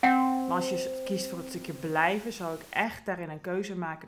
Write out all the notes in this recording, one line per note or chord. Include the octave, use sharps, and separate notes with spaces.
C4 F#5 G5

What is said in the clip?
Maar als je kiest voor het stukje blijven, zou ik echt daarin een keuze maken.